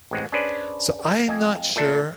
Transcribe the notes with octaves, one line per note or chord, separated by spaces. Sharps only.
A1 A2 G#3 C4 F#5
C#4 D4 G#4 B4 C5 D5
F2 D#5 G#5
A#2 A3 D4 A4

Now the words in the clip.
So I am not sure